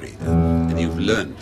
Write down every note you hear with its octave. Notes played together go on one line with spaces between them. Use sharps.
E2